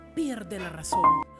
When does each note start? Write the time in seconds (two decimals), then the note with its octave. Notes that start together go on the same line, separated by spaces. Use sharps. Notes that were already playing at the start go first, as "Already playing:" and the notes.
0.92 A#5
1.04 C6